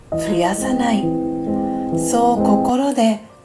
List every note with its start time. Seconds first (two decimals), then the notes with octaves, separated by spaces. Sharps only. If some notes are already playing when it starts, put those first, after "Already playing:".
0.12 E3 D#5
0.57 G#3 C4
1.03 E3
1.46 G#3 C4
1.92 E3
2.36 G#3 C4